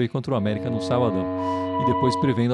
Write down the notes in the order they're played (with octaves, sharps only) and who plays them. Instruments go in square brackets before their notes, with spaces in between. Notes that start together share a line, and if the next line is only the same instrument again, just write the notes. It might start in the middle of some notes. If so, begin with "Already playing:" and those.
[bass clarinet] F#2
[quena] B5